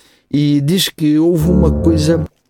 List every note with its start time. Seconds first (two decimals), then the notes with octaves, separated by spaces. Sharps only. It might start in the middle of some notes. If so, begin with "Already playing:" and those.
1.41 D2
1.76 F2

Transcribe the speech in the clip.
e diz que houve uma coisa